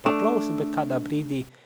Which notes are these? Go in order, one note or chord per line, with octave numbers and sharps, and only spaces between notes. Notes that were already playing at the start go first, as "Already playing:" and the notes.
A3 D4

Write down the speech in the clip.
paklausu, bet kādā brīdī